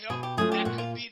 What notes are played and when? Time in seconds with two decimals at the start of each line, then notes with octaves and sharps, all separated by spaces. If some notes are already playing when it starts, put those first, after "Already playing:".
0.10 B2 G#4
0.23 G4
0.37 F#3 A3 C#4 F4 G#4
0.52 G4
0.65 A#2 F#4
0.78 F4